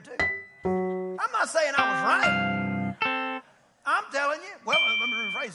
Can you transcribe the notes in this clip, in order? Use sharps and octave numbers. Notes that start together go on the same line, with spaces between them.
B6
F#3
C4 G4
C2 G2 F3 F5
C4 A4
D7 G7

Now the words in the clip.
too. I'm not saying I was right. I'm telling you, well, let me rephrase